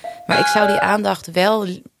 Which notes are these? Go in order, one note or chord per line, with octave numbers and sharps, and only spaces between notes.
F5
G4 F5 G#5 F6 F#6
D5